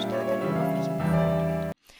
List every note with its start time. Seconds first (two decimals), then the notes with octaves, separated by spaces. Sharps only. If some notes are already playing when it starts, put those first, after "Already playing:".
Already playing: A#2 G3 A#3 D4 E5
0.12 C#5
0.27 C#5
0.41 C#3 E3 G3 E5
0.56 F5
0.99 E2 E3 G3 D4 E5
1.13 D5